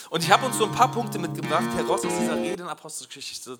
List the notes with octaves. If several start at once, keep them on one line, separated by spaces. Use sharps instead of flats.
A#2 C#3
G#3
D#4
C#3
C#3
G#3
D#4
C#3
A#2 F3
A#3
F4
A#4
G#2 F3
A#3
F4